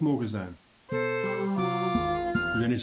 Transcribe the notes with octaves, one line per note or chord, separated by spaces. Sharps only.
B2 A4 C5
G3
C3 F#3 F4 D6
G#1 E2
F1 E2 F6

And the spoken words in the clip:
mogen zijn. Dus dan is